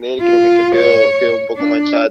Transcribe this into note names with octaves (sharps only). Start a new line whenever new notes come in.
F4
C#5
D4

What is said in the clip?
de él creo que esto quedó, quedó un poco manchada